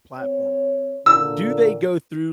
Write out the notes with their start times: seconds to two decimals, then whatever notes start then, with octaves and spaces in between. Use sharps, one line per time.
0.18 C4 C#5
1.06 A#2 D3 E6